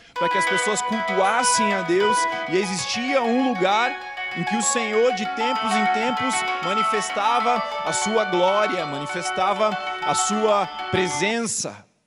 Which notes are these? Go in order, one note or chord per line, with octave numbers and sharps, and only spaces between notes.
B4
E4
B3
B3
B4
E4
B3
B3
B4
E4
B3
B3
B4
E4
B3
B3
G#5
C#5
F#4
F#4
G#5
C#5
F#4
F#4
G#5
C#5
F#4
F#4
G#5
C#5
F#4
F#4
F#4
C#4
A4
A3
F#4
C#4
A4
A3
F#4
C#4
A4
A3
F#4
C#4
A4
A3
D5
A4
F#4
F#4
D5
A4
F#4
F#4
D5
A4
F#4
F#4
D5
A4
F#4
F#4
A4
F#4
D4
D4
A4
F#4
D4
D4